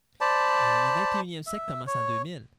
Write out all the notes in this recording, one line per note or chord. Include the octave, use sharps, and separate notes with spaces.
C5 D5 A5 B5
E5
C#5